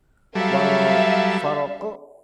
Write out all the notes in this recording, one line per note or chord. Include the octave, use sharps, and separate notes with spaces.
F#3 G3 A4 E5 F5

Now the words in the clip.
wal faroko